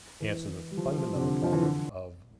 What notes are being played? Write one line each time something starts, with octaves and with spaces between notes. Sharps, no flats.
E3
E3
G3
F3
F3
C3
D3
F3
E3
D3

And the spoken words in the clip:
answer the fundamental problem of